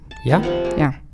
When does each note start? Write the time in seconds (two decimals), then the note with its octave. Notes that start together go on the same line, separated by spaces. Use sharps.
0.11 A5
0.29 D#3 B3 F4
0.43 C3 F3 F#5
0.65 A#3 G#4